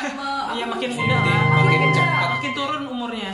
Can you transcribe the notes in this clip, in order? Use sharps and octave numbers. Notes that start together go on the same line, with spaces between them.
G#2 C3 D#3 C6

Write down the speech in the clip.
me, Iya apa? makin muda lah. makin muda. cepat. Makin turun umurnya.